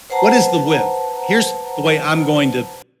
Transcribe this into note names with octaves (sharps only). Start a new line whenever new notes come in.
B4 C5 F#5 A5 A#5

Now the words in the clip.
What is the width? Here's the way I'm going to